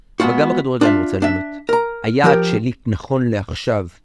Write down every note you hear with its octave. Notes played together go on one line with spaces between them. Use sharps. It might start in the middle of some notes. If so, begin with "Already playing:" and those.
G#3 B3 D4 F4 F#4
D4 F4 E5
D4 E5
A#4 A#5
F3 G4 A#4